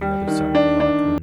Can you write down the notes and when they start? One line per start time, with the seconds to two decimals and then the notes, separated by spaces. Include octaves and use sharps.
0.01 G3
0.27 D#3
0.55 D4
0.80 D4